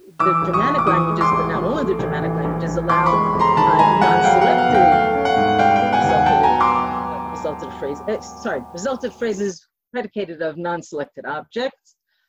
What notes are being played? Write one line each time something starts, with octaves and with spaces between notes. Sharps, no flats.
E3 D6 E6
A1
C#6 D#6
A1
D6
E3 C#6 D#6
G#3
C6 D6
A1
F3
A3
A1
E3
A#1
A#1
E3 C6 D6
B5 C#6
G#3
F2
A#5 C6
D#3 A5 B5
G#3 G#5 A#5
F2 F#5 G#5
F#3 F5 G5
F#5
B3
F5
D#2
F5 G5
A3 F5
C#4
F#5
G#2
G3 F5 G5
F5 G5
B3
F#5 G#5
D#2
F#5 G#5
F#3 G5 A5
G#5 A#5
B3
C6 D6